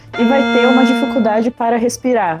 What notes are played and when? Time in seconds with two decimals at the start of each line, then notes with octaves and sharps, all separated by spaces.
0.13 A#3 F5